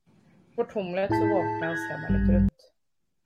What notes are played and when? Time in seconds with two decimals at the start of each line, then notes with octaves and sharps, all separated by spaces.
1.09 A2 E4 G#4 A5 G6 B6
1.62 F#6 G#6 A#6
2.09 A1 G2 G3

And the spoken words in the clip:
Fortumlet så våkner jeg og ser meg litt rundt.